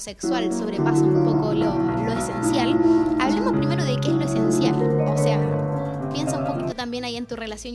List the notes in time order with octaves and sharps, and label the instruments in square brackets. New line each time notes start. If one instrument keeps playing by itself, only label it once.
[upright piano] F#3 [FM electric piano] E4 F#4
[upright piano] A#3
[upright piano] D3 [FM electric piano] E4 F#4
[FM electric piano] E4
[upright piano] F#3
[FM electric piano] D#4 F4
[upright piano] B1 [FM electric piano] E4
[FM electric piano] E4
[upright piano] B1
[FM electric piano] E4
[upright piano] B1
B1
[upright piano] A2 [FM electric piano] D#4 F4
[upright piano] A2 [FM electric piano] D#4 F4
[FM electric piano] E4
[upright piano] A2 [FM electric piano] D#4
[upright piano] G#3
C#3
C#3
[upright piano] F#3 [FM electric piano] E4
[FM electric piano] E4
[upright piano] A3
[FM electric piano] D#4 F4
[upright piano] D3 [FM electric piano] E4 F#4
[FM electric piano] A#4 C5
[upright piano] D3
[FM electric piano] C#5 D#5
[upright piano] D3 [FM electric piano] B4 C#5
[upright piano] G1
C#4
C3
[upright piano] C#4 [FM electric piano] D#5 F5
[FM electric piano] E5
D#5 F5
[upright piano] F3